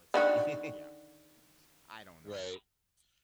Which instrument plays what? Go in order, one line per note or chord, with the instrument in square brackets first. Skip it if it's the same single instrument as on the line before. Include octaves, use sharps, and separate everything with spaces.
[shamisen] D3 D#3 F#4